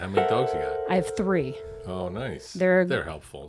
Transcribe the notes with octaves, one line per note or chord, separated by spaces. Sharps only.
A4 A#4 C5 E5 F#5